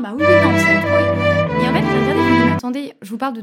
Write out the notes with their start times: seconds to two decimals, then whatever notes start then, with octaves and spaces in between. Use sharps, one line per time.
0.21 G2 E3 G3 E4 D5
0.54 E5
0.85 G2 E3 B3 D5
1.17 D5
1.50 E2 D3 A3 E4 B4
1.83 G4
2.14 G2 E3 B3 E4